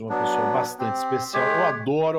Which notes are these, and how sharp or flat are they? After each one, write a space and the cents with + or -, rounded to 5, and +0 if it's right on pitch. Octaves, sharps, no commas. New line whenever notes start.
F#3 +10 B3 -15 D4 +0
C4 +0 G4 +0
G#3 +30 G4 +25 C#5 +0